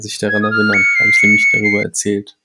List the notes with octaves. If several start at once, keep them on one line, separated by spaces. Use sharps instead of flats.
G#6
D#6
F6
C#7
C7
C#7
C7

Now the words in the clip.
sich daran erinnern. Habe ich nämlich darüber erzählt,